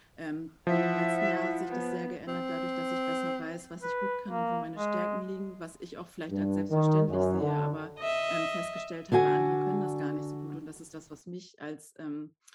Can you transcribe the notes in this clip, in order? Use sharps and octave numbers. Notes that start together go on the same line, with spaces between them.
F3 E4 E5 F#5
B3
C4
B4
A#3
G#3
G2
D#3
F#2
D3
D#5 E5
D3 D4 F#4 G#5